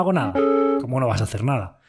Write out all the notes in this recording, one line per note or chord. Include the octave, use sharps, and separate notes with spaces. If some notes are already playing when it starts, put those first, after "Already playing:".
C#4
C#4 G#4 A4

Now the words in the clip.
hago nada. ¿Cómo no vas a hacer nada?